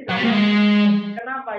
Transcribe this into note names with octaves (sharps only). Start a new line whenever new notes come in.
F#3
G3
A#3
G#3